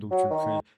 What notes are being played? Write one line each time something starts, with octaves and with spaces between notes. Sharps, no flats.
F#3
D#3